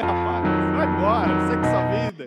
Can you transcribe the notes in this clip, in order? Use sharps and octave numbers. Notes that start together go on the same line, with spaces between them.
F2 F4
D#3 F#3
F2
D#3 F#3
B2 D#4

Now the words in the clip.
rapaz. Vai embora, segue sua vida.